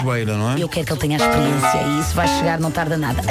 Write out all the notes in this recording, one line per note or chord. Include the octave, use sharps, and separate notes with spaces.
A#3 D#5 F5 G#5 E6 C7
C3
E5 F#5 A5 D#6
C#4 A5